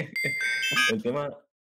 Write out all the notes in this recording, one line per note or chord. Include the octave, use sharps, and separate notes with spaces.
C7
G6 C#7
E7 G7
D#6 G6 G#6 D7 D#7 F#7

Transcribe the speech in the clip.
el, tema,